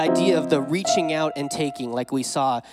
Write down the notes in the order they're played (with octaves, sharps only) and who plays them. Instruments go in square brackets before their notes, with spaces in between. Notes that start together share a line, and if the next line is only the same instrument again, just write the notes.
[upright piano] F3 C4 D#4 E4
E5 F5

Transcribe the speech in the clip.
idea of the reaching out and taking, like we saw